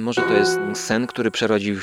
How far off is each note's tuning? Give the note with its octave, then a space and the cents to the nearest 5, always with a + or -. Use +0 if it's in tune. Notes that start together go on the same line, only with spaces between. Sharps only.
F3 -30 F#4 +0 B4 +0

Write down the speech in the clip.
może to jest sen, który przerodził